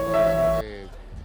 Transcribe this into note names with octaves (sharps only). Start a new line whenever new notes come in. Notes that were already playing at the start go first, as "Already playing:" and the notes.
Already playing: E3 C#5
E5